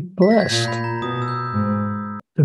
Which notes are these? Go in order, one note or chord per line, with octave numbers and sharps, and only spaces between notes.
B6
A#6
G#6
A#2 G6
B5
A#5
B2 D#6
E6
G6
G#2